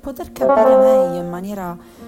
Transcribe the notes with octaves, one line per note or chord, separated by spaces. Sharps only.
C3
C#4
A3
C4